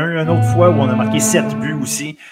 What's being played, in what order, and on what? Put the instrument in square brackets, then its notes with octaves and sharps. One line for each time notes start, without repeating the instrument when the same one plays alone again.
[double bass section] A2 [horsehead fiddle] B3
[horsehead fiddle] A3
[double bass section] C3
D3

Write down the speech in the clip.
eu une autre fois où on a marqué sept buts aussi.